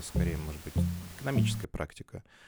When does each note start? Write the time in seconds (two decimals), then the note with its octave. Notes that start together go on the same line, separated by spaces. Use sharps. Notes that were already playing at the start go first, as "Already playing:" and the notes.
0.15 C#2 C#3 F3
0.76 F2 C#3 F3
1.36 A2 F#3 A3